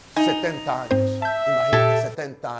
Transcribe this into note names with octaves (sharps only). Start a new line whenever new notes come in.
D#4 G#5
G#2 C4 C5
E5 A5 G6
A#2 G4 A4 G#6 B6